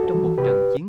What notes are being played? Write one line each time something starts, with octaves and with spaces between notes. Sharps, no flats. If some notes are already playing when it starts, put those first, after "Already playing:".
Already playing: F#4 A4
E3 G3
C3 G4 B4